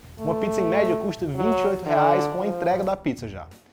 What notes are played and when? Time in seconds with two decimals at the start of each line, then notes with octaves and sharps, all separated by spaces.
0.19 A3
1.35 F#3
1.86 D3
2.38 F3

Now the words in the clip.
Uma pizza em média custa 28 reais com a entrega da pizza já.